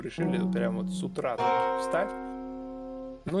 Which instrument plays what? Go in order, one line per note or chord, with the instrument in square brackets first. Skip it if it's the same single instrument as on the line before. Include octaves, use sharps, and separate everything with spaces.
[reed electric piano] E3 F#3
[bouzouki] C4 F#4 A#4